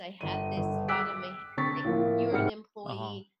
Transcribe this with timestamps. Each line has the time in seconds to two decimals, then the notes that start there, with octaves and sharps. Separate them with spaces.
0.21 G1 D#7
0.57 G1
0.88 D6 E6 F#6 B6 D7
1.57 D3 C4 C#6 A6 B6
1.85 A2 F3 A#3
2.31 G#2 C3 G3 F#5 F6 C#7